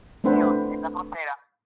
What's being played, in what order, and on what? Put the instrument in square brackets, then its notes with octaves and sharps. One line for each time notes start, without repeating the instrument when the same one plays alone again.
[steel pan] A3 C4 D4 B4 C5 F#5